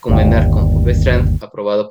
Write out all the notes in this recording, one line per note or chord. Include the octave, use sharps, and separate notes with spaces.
G1 D#2